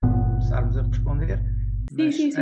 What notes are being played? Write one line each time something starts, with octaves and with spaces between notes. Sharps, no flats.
G1 A#2 B3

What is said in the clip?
começarmos a responder, mas sim, sim, sim.